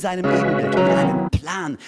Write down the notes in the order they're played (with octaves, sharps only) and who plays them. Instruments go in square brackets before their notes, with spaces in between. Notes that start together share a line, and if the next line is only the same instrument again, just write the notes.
[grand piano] C#3 [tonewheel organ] G#3 C#4 F#4 B4 E5
[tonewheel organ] G#3 C#4 F#4 B4 E5
[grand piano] F#3
E3
[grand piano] D#3 [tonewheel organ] F#3 B3 E4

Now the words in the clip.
seinem Ebenbild, mit einem Plan,